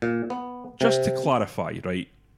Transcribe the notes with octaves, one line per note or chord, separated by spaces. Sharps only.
A#2
B3
C3